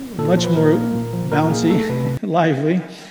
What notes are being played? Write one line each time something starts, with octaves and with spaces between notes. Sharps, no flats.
A#2 A4
F3
B4
A#2 A#4
A#3
A#2
F3
A#2 A#4
A#3 G#4
A3 A4
C3 B4